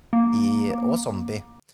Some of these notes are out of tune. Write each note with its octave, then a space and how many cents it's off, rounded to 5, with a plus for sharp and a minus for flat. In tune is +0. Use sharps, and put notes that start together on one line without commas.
A#3 +0
A#3 +20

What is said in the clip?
i, og zombie.